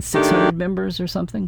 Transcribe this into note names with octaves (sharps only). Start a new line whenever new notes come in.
D#3 A3 D4 G4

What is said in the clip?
Six hundred members or something?